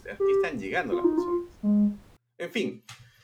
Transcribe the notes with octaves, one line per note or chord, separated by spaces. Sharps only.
G4
F4
D#4
F4
G#3